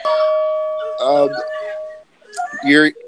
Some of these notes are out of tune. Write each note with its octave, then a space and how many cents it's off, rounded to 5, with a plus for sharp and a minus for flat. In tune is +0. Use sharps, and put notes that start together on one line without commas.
D#5 +0 C#6 +45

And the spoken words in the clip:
um, your